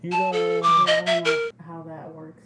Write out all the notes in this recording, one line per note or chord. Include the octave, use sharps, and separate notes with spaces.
A5
A4
D6
D#5
E5
A#4